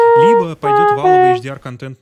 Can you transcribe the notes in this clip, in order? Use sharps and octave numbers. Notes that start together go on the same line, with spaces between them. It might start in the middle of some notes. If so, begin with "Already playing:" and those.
Already playing: A#4
G#4
F#4